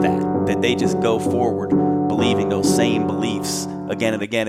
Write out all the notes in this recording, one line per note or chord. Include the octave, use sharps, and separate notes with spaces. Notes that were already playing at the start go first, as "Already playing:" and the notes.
Already playing: G2 D3 F#3
G2
D3 F#3
G2
D3 F#3
G2
D3 F#3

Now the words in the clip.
that, that they just go forward believing those same beliefs again and again,